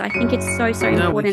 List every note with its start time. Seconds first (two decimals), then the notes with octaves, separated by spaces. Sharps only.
0.10 C#7
0.14 F#1 F#2 F#3 D#7
0.47 C#7
0.81 F#1 F#2 F#3 C#7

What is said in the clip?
I think it's so, so no, important.